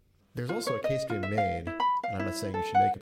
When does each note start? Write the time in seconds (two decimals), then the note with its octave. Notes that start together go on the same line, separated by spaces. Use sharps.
0.49 F4
0.67 C#5
0.84 D#5
1.10 F4
1.23 E5
1.38 F5
1.67 E4
1.80 B5
2.03 F5
2.20 E4
2.54 A4
2.74 F#5